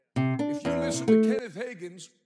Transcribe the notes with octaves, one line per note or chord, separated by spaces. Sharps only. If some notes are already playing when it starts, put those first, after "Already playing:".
C3
D4
E2
C3
A3